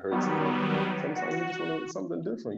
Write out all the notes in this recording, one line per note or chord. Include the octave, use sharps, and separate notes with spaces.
D#3 F#3 G3 B3
F#4